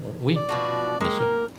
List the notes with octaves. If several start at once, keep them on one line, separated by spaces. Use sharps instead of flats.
D5
B2 F3 F#4
G#3 A#3 G5
A#4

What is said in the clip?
Oui, bien sûr.